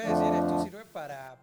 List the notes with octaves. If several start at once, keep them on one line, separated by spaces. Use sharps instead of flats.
F2 D3 F3 A3 D4